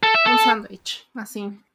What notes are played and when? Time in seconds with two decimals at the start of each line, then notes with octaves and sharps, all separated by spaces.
0.03 A4
0.14 E5
0.26 A4